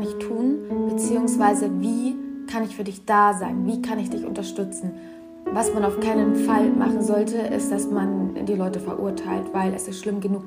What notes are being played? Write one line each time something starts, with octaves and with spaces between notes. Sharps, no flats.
G#3
A3
B3
C#4
B3
E4
F#4
G#4
G#4
A3
C#4
B3
A3
C#4
G#4
F#4
E4
D4
G#4
F#4
E4
F#4
F#4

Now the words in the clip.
ich tun? Beziehungsweise wie kann ich für dich da sein? Wie kann ich dich unterstützen? Was man auf keinen Fall machen sollte, ist, dass man die Leute verurteilt, weil es ist schlimm genug,